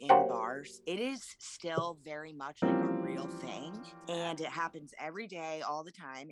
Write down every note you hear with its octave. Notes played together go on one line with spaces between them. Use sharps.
F#3 A#3 F#4 G4 C5 F#5
E3 F3 G3 A#3 C4 C#4